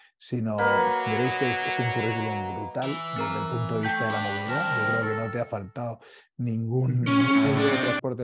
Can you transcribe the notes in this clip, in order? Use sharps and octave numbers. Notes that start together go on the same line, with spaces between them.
F#3 A#3 B4 D#5
D#5
E3
C4 A#4 A#5
A3 G5 G6 B6
D4 B4
C2 D#3 A#4 A5
A4
C#4
C#4
A2
D4
C3
D4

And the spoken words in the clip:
sino veréis que es un currículum brutal desde el punto de vista de la movilidad. Yo creo que no te ha faltado ningún, ningún medio de transporte.